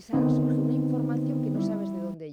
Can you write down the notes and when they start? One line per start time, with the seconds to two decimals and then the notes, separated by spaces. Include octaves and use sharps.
0.13 D3 D#3 B3 C4 D#4
1.54 G3 E4